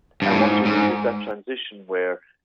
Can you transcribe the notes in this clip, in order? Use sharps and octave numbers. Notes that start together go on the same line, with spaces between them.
G2
A2
G#2
G#2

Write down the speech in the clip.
And what you need is that transition where,